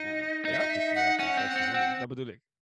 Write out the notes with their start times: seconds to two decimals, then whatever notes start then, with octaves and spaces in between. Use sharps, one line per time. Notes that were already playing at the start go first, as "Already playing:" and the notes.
Already playing: D#4 D#5
0.45 D#4 D#5
0.52 E5
0.59 D#5
0.70 E5
0.95 F#5
1.19 C#4 F#5
1.37 C4
1.56 C4
1.74 C4
1.80 F#5